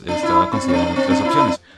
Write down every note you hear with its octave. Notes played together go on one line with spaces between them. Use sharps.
D4
E4
C4
C4
D4
C4
D4
E4
D4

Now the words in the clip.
estaba considerando tres opciones.